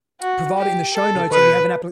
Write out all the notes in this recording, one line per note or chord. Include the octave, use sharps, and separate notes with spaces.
F#4
G4
A4
B4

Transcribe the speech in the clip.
provide it in the show notes. put and it we have an app.